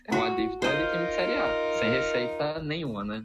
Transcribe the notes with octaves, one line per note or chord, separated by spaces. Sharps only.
F#4
D#4 F4 A#4 C5 D#5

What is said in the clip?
É uma dívida de time de Série A, sem receita nenhuma, né?